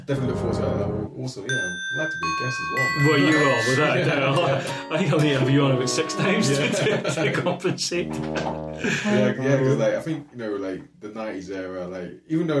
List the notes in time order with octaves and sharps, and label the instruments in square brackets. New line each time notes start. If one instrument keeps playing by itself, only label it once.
[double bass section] G1 C2 F2 C3 G#3
[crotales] G6
C#6
B6
B6
A6
[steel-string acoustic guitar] F4
D2 C#4 A#5
[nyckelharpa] D#4 D5 [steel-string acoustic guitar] E4 A4
[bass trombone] B2 [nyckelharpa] D#4 F#4
[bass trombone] G3
[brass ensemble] D#2
G#3
C3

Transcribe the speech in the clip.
Definitely look forward to that. I also, yeah, I'd like to be a guest as well. Man. Well, you will, without a Yeah, doubt. yeah. I think I'll need to have you on about six times Yeah. to, to, to compensate. Yeah, yeah, because like I think you know, like the '90s era, like even though